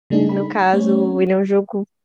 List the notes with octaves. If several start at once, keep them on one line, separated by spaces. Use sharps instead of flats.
C#3 G3 A3 D4 D#4 G#4
B5
A3 C4 C#4 C#5